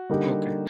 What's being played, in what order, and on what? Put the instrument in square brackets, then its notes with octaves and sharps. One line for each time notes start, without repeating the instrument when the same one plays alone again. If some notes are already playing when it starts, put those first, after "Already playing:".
Already playing: [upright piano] F#4
[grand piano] D3 G3 A#3 D#4 G4